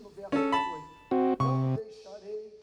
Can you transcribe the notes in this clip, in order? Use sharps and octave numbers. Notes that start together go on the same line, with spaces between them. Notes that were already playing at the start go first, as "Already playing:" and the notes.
C#4 A4
A5 B5
C4 F#4
C3 C#6